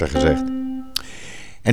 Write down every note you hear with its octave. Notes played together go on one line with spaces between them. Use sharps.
C4